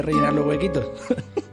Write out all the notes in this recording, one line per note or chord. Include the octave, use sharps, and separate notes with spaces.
A3 A#3 C#4 G#4 C5 C#5 D6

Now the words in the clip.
rellenar los huequitos.